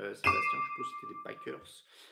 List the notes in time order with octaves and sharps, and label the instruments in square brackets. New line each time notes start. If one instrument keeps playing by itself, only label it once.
[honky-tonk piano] D6 C7 D#7 E7